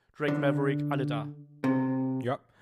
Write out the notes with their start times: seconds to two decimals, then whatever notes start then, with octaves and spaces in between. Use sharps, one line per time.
0.28 D3
1.64 C3